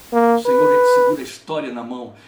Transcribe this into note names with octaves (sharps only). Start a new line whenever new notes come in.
A#3
B4